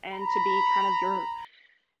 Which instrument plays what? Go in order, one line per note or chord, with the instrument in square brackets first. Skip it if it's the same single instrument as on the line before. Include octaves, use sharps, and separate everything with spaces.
[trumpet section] A#5 B5